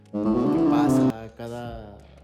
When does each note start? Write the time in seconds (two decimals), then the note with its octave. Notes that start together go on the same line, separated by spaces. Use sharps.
0.14 G#2
0.25 A2
0.34 B2
0.45 D3
0.55 E3
0.66 D3
0.87 C3